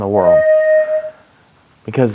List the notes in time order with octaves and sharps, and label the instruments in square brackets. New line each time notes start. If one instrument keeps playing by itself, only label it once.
[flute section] D#5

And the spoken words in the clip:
the world because